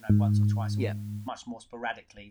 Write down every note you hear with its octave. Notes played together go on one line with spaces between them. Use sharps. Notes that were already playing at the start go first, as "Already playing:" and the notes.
G#2